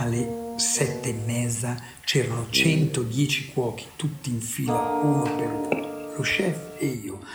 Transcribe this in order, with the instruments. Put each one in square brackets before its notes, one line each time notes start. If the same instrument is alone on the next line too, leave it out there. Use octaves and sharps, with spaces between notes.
[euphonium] A#3
B2
[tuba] C2
[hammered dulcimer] D3 A#3 D#5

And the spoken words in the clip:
alle sette e mezza, c'erano 110 cuochi, tutti in fila, uno per uno. Lo chef e io.